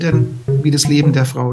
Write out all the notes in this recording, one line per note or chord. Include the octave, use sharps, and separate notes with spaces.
B2
C#3
D3
E3